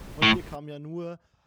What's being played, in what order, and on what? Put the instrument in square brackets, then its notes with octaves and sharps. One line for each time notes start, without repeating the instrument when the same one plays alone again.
[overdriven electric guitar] A2